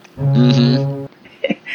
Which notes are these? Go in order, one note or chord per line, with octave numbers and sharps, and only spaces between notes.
C#3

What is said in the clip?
Mm-hmm.